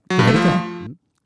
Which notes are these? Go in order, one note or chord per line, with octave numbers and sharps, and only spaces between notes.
F#3
G2
A3
F3